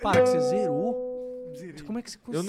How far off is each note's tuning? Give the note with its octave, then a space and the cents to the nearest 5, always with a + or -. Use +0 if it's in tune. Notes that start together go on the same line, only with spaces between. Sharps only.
B3 +30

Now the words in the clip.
Para, que você zerou? Eu zerei. Como é que você Eu conseguiu?